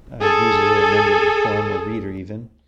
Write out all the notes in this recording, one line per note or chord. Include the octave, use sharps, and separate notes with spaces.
G#4 A4